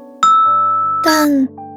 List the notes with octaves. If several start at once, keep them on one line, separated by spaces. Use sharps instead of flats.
E6
G#6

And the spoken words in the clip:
但